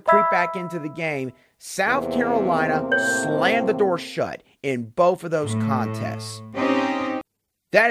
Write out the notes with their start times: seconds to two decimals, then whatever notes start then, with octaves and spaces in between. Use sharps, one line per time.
0.08 D#5 E5 B5 E6 G#6 B6
1.87 E2 C3 A#3 C4
2.92 A2 C#5
5.44 A2
6.55 C4 C#4 D#4 G4 D#5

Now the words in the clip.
creep back into the game, South Carolina slammed the door shut in both of those contests. That